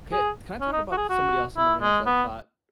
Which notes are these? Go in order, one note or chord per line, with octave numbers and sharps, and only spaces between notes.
G#4
C#4
D#4
F#4
G#4
F#4
E4
G#3
B3